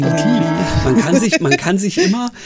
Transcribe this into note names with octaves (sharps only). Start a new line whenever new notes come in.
C4 D4 E4
A3
C#4 D#4
E3
E3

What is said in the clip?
da irgendwie. Man kann sich, man kann sich immer,